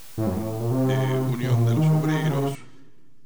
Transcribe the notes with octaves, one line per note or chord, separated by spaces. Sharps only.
A2
F#2
A2
A#2
C3
C3
A#2
D#3
D#3
D#3
C#3